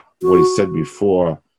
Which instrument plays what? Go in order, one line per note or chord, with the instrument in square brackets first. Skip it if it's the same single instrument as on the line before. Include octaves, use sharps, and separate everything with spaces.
[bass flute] F#4